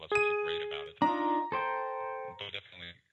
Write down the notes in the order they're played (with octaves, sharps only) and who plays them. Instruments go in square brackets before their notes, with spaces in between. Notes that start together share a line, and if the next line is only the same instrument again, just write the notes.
[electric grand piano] G#4 D#7
[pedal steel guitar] D4 D#4 F4 [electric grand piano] A#5
[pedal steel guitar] A4 C5 G5